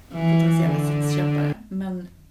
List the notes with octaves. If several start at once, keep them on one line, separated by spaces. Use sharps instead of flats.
E3
D3